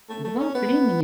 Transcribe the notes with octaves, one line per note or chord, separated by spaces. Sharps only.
A3
A3
C#4
B3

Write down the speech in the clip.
«Два племени